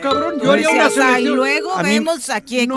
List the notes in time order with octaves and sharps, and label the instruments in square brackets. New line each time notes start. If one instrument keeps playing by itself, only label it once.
[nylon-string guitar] A4 D5 [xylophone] E6
[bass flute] G#4 [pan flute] A#4 [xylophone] A5 C7 D7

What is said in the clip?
cabrón, yo haría una decías, "Ay, selección". luego A mí- vemos a quién, No.